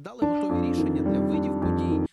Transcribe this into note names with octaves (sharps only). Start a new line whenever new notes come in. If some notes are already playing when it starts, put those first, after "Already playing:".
D4
F2
D#3
G3
D4
F2
D#3